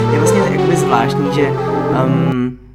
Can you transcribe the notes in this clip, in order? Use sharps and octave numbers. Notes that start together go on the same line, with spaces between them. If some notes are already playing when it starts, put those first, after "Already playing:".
Already playing: A#2 G3 A4
A#4
C5
C#3 F#3 G4
F#4
G4
C#3 F#3 G#4
G#4
B4
C3 F3 A4
G4
G#4
D#4
D4
C#3 E3 G3 C4
C#4